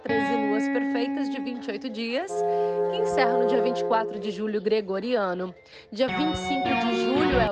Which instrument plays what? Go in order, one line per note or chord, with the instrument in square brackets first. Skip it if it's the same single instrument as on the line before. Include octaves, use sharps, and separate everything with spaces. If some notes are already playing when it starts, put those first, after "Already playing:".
[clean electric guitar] C#4
[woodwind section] F3 [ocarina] G#4
[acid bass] F#3 [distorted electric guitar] F#5
[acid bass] A#3 [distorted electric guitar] F4
[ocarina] F#4
[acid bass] F#3 [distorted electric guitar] B3
[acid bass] B1 [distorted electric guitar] F#3 C#5